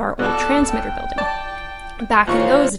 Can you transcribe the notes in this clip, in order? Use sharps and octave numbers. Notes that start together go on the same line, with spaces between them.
B2 A4 D5
G5
D5 A5
D#2 E3 G#3 F4 C5 C#5 C#6